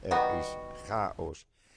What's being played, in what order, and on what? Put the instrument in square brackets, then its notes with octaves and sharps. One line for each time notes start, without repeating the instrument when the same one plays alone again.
[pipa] D#3 G3 B3 F#4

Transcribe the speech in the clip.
er is chaos.